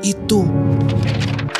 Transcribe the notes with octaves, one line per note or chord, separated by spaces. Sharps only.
C#2 F#2 A2 D3 F#3 C#4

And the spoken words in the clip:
itu.